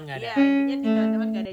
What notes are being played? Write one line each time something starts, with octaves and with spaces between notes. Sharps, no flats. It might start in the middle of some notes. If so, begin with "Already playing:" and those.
C#4
A3